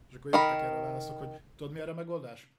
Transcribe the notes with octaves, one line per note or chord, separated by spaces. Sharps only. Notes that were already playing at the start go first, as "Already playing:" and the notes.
D#3 A#4 B5